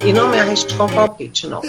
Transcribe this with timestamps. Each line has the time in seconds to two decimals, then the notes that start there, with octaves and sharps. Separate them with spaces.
0.01 A2 D#4 G4
0.15 E3 C#4 G4
0.32 D#4
0.70 G#2
0.88 F3 C#4